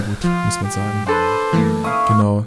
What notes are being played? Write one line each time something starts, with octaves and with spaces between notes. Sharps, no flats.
F3 F4
G4
D4 A4 B4 C5
E3 A3 A#3
E4 F5 C#6 D#6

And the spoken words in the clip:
gut, muss man sagen. Mm, mm. Genau.